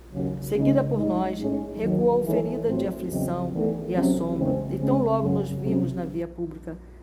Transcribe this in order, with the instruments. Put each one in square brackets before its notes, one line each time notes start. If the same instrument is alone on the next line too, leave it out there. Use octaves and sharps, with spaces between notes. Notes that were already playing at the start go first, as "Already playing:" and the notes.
[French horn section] D#2 C#3 F#3
C#3 G#3 D#4
A2 G#3 D#4
A2 G#3 C#4 G#4 C#5
D#2 D#3 F#3
E3 G#3 D#4 A4 C#5
A2 F#3 C4 F#4 C5
E2 C#3 F#3 C4 D#4
E2 D#3 A3
C3 F#3 C#4
E2 C#3 G#3 C4
C#3 G#3 C4
F#2 C#3 F#3
C3 F#3 C#4